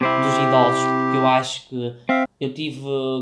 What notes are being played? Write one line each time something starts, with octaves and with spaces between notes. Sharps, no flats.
C3 C4 E4 G4
C4 E5 F5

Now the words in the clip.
dos idosos, porque eu acho que eu tive.